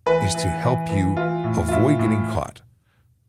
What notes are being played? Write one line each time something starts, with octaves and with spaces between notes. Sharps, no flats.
E3 B4
E3
E3
E3
E3 F4
A2
F4
A2 E4
A2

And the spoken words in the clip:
is to help you avoid getting caught,